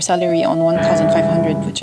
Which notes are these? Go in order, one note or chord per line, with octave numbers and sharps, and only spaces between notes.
E5
C#2 G2 E3